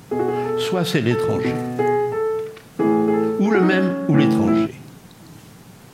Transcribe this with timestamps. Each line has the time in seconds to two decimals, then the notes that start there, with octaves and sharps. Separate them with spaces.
0.11 B2 G#4
0.19 F#4
0.28 G#4
0.44 A4
1.11 A4
1.44 B2
1.79 G#4
2.12 A4
2.79 A2 E3 G#4
3.08 G#4
3.13 A4
3.46 G#4
3.54 F#4
3.62 D#4
3.71 C#4
4.13 A2 E3
4.47 E4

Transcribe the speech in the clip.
soit c'est l'étranger. Ou le même ou l'étranger.